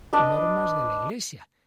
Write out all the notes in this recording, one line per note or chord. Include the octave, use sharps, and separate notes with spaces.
D4 B4 D#5